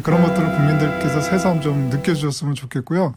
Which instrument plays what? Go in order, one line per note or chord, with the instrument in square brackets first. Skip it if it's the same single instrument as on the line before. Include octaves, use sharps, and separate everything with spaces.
[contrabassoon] G#1 [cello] F2 E4 [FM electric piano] F#3 B4 G5 [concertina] F5